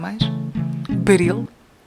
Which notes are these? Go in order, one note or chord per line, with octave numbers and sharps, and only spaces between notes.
C#3 E3 A3
C#3 E3 A3
B2 G#3 C#4
B2 G#3 C#4